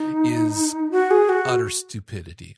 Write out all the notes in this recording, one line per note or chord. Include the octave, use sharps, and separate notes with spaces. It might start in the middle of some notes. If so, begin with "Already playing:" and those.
Already playing: D#4
F#4
G#4
F#4